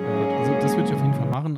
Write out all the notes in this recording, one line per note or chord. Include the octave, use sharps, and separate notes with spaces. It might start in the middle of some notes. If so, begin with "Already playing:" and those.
Already playing: G#2 F#3 A#3 C#4 G#4
C#3 E3 G#3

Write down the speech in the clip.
Äh, also, das würde ich auf jeden Fall machen.